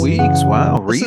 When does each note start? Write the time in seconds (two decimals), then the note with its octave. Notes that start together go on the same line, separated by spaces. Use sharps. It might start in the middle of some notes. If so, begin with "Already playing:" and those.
Already playing: F#2 E3
0.19 C#3 F#5